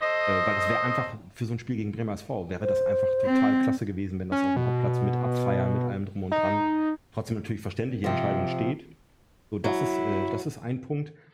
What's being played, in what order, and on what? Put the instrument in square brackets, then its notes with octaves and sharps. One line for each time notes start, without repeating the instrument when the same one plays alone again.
[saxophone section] A4 C5 D#5
[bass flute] C5
[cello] C4
[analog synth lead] C#4
B2
D#4
[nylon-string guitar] C3 F3
[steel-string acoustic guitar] F#3 [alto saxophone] E4